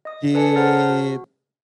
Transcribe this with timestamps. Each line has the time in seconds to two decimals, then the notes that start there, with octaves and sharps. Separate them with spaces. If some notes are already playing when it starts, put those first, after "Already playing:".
0.05 D#5 D#6
0.34 A4 B4 D5 G#5 A5 C#7
0.56 C5 F#5 A5 A#5 F6 A6
0.90 F#4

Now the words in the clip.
que